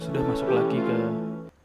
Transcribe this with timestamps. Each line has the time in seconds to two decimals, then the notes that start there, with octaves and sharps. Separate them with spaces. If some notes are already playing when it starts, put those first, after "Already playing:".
Already playing: E3 A3 C#4
0.18 A4
0.47 G4
0.77 F4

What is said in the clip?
yang sudah masuk lagi ke